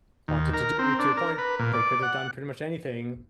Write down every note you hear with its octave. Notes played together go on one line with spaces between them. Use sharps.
D#2
A#4
C4
D4
A#4
B4
A#2
D5
F#5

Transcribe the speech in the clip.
wanted to do. To your point, they could have done pretty much anything.